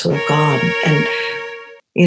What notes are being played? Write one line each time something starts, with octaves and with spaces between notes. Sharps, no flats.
A#4 C#5